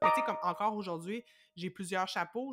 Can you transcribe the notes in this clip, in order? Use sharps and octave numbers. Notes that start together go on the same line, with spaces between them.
D#5 A#5 D6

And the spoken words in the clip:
Mais tu sais, comme encore aujourd'hui, j'ai plusieurs chapeaux.